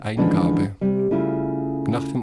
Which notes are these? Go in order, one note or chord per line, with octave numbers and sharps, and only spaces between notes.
D3 E3 F3 G#3 C#4 D4
C3 G3
C#3 A3 E4 F4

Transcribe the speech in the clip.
Eingabe. Nach dem